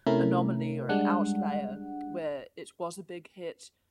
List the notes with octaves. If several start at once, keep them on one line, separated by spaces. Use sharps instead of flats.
C3 A3 C#4 E4 A#4
G3 G#3 D4 F#5